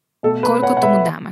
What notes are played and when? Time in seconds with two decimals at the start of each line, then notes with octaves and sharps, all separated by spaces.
0.23 B2 A3 A4
0.43 B4
0.62 C#5 F#5
0.77 F#5
0.83 B4 E5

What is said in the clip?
koľko tomu dám.